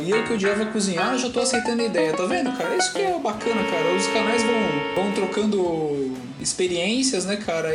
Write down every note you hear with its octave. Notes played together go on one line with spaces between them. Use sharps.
D#3 F4 F#4 C5 C#5
G#3 A3 F4 F#4
F#3 D#5 G#5
C4
F#5
A5
C#4
D#4
C#5
C4
B3
A#4
F#5
F3
C#4 A4 A#4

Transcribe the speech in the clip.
E eu que odiava cozinhar, já tô aceitando a ideia, tá vendo, cara? Isso que é bacana, cara. Os canais vão, vão trocando experiências, né, cara?